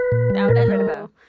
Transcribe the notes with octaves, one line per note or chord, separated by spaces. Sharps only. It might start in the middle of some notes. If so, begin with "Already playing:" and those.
Already playing: B4
A#2
G3
A#2 A#4
G3